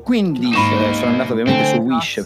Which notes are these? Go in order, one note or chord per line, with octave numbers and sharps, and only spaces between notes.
D#2 G#2 A#3 D#4 B5 C#6 E7
D3 A3 C4 C5 G5 G#5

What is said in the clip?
Quindi eh, sono andato ovviamente su Wish Cazzo.